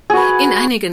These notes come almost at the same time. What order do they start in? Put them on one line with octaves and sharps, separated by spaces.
G#4 F#4 B4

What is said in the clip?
In einigen